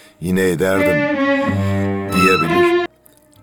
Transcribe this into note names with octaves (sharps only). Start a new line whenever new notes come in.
D4
C#4
G2
E6
F4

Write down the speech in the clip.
Yine ederdim diyebilir.